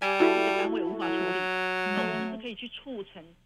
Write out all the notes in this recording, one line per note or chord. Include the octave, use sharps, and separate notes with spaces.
G3 G4 G#5
E4 F#4 A4
F#3
A3